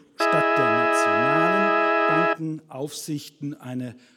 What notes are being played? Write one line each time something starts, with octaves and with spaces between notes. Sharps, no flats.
E4 G#4 D#5 E5